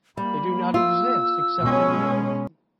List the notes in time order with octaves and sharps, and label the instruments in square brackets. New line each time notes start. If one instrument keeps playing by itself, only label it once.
[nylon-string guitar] G3 [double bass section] A#3 [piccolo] B5
[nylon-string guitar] F4 [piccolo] E6
[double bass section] B2 G#3 C#4